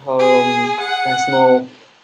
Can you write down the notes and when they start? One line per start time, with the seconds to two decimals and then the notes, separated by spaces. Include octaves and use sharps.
0.19 G#4
0.80 F#5